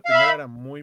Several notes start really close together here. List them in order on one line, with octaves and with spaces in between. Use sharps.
F5 E5 B5